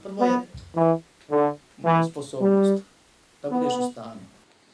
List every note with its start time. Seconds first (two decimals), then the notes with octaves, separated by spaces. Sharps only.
0.20 B3
0.75 E3
1.30 D3
1.85 E3
2.41 G3
3.51 B3